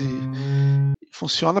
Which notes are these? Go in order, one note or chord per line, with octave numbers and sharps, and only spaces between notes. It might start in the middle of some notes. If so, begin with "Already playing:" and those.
Already playing: C3
C#3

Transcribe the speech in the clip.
e, funciona